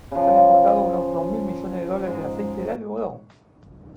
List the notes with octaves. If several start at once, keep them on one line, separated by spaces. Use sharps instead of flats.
C#3 F3
G#2